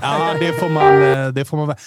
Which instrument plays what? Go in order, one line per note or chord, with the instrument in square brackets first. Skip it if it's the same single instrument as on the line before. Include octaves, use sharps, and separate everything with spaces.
[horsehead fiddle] A#4
[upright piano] G4